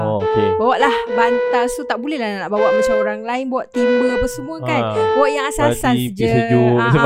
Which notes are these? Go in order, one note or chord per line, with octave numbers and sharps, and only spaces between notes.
A4
A#4
B4
C5
B4
A4